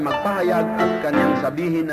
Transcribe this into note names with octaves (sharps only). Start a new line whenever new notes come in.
D5 A5
A3
F3 F#4 E5
E2 G2 A#2 C4 D4